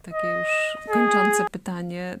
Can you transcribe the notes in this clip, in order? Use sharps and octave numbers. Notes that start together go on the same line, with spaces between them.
D#5
G#4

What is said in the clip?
takie już kończące pytanie.